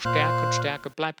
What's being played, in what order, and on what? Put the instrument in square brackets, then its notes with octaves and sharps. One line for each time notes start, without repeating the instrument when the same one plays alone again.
[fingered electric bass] A#2 [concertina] C5 F5 F#6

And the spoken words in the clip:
stärker und stärker. Bleib